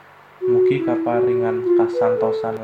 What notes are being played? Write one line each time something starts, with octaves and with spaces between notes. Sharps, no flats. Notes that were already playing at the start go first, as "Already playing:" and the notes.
F#4
E4
F#4
F4
B4
A4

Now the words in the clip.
Mugi kaparingan kasantosan